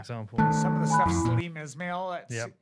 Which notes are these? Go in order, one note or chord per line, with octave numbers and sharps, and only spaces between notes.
D#3 A3 A5 F#6
G#5 B5 F#6
F2 E4
A#2